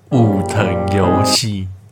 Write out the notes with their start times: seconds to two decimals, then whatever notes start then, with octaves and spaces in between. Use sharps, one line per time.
0.11 F3 G3 A#3 C#4 G#4
0.57 A#2 F3 G3 A#3
1.02 C3 G3 G#3 C4 D#4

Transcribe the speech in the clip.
武藤游戏？